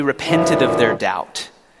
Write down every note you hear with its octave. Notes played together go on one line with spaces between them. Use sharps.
F#2 A#2 D3 E3 F3 E4